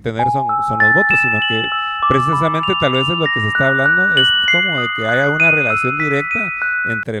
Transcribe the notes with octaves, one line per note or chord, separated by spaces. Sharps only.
G#5
E6
A6
E7
F#7
E6
D6
B5
F7
F7
A#6
F#6
F#6
F#7
C7
D#6
F#6
D#7
E6
B6
D#7
F#6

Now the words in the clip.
tener son, son los votos, sino que precisamente tal vez es lo que se está hablando, es como de que haya una relación directa entre